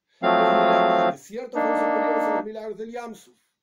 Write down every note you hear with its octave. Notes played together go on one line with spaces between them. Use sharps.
F3 F#3 A3 C4 F5
A#3 D4 D#4